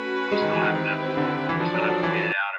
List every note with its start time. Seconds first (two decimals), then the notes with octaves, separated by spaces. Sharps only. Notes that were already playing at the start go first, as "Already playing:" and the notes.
Already playing: A3 C#4 F#4 B4
0.31 G#3
0.42 D#3
0.53 E3
0.63 D#3
0.75 D#3 C4 E4 G4 B4
1.17 D3
1.49 E3
1.60 F3 D4 F#4 A4 D5
1.74 F#3
1.88 F3
2.03 E3